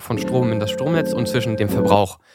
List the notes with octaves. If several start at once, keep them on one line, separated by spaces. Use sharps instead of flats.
F#2 D#3 A3 C4 C5
F#2 D#3 A3 C4
F#2 D#3 A3 C4 B4